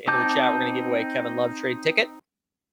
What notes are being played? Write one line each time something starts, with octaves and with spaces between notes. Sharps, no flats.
C4 D#4 A5 D6 G6